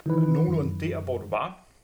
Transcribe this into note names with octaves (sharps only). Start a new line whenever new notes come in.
D#3 E3 B4
F#2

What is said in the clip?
nogenlunde der, hvor du var,